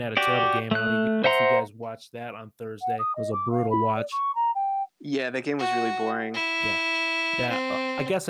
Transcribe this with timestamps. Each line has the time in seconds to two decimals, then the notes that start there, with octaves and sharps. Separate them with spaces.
0.17 F#4 G4 D5
0.71 A3 F#6
1.24 C5 E5 F#5 A#5 C6
2.81 F#5
2.99 D#6
3.15 D#5
3.33 D6
3.51 F5
3.70 B5
3.96 D5
4.12 C#6
4.35 A#5
4.55 G5
5.59 F#4
6.34 E4
7.49 C4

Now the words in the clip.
had a terrible game. I don't know if you guys watched that on Thursday. It was a brutal watch. Yeah, that game was really boring. Yeah. Yeah, uh, I guess